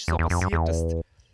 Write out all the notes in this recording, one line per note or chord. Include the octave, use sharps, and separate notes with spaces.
E2
E2
F2
F#2
E2